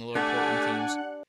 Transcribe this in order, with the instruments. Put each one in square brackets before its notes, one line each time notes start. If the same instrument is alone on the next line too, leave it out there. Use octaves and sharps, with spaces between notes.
[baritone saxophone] A3 [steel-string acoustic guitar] D4 [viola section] G4 D5 G#5 [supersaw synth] F#5 F#6